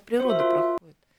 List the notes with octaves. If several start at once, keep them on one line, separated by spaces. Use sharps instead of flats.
C5
F#4
E5
A#4
F4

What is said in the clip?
природа проходит.